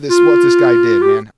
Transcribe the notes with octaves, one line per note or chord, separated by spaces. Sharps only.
F4
G4